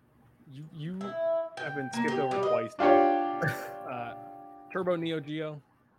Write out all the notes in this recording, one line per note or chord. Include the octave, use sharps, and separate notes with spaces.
E4
G5
A#3
G4
G3
D#5
D4 F4 G4 C#5